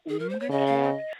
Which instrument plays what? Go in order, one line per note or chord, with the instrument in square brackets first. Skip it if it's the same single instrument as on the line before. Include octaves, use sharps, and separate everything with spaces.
[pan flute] G#4
A#4
C5
C#5
[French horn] C#3 [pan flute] D#5
[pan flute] F5
D#5